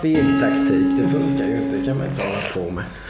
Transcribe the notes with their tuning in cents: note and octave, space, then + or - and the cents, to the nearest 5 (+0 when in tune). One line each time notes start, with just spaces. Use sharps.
C#4 -5 A4 -45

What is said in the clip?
feg taktik. Det funkar ju inte. Det kan man inte hålla på med.